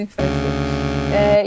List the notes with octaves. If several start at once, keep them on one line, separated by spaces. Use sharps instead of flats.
D2 C#3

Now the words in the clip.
infância. Uh,